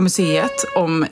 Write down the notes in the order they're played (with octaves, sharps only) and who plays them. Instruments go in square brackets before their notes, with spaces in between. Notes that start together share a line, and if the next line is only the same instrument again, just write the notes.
[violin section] C#5